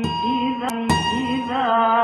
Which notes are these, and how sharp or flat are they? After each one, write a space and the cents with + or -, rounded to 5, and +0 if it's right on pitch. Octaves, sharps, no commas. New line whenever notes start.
A#5 +35
A#5 +20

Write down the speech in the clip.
إذا إذا